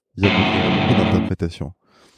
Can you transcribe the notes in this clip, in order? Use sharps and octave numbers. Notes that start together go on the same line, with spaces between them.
F#2 A2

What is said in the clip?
il y, a il y aurait beaucoup d'interprétations.